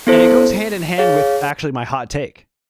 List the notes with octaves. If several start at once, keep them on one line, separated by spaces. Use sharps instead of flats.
B3 E4 A4 C5
G#4 C#5 F5